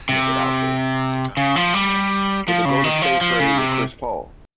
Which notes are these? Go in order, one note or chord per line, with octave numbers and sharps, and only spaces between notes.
C3
C#3
F3
G3
F3
C#3
D#3
F3
F3
C#3
C3